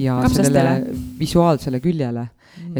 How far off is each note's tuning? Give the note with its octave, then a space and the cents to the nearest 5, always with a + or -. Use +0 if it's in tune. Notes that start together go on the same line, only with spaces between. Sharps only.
B3 +45